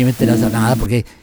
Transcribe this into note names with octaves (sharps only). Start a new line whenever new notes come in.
A2 E3 A#3 D4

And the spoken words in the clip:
no me interesa nada porque